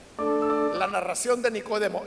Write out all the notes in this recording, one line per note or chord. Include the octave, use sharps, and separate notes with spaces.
A3 D4 A4 D5 D6
E6
D5 D6
D6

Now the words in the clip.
la narración de Nicodemo.